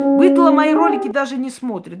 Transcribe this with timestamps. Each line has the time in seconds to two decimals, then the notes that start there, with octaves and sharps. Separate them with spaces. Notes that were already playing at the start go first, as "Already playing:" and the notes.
Already playing: C#4
0.63 D#4
0.76 G#4
0.89 G4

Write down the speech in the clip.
Быдло мои ролики даже не смотрит.